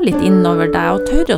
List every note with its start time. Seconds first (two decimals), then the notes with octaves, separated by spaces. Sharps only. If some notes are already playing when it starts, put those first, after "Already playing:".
0.11 D4 C#5
0.26 A4
0.80 B4